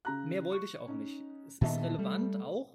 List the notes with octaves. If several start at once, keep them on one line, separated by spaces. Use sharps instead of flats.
C#3 A#5 F#6
C#6
C#4 D#4
A#2 D#3 B3 D#5 E5 A5
G3 A3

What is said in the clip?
mehr wollte ich auch nicht. Es ist relevant auch